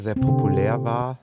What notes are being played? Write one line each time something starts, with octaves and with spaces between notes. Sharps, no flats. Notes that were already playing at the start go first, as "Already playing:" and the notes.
C4
C3
D3